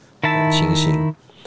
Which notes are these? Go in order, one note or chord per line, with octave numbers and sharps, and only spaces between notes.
D#3 E4 E5 A5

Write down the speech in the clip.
呃情形。